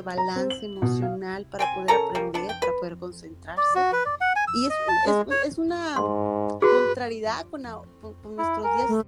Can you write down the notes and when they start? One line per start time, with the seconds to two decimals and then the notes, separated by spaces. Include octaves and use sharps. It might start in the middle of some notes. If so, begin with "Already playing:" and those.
0.18 A#5
0.36 C4
0.50 F#7
0.82 B2
1.02 F5
1.59 C4 G5 G#5
1.88 C#4 A4 A#4 A#5
2.15 G3 A#3 C#4
2.34 B3 D4
2.49 G5
2.62 B4
3.57 D5
3.75 F#4
3.93 B4
4.05 D5
4.21 F#5
4.36 G#5
4.48 E6
4.70 D#5
4.88 A5
5.07 G#3
5.31 C#5
5.96 G#2 C6
6.62 F#4 G#4 B4
8.38 E4
8.64 A#4 G#5
8.88 A3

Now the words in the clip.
balance emocional para poder aprender, para poder concentrarse. Y es, es, es una contrariedad con, nuestros días,